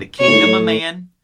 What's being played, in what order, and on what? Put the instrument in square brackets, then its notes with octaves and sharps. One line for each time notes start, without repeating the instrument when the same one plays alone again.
[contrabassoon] B2 [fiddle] C#5
[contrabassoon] A2
G#2
A2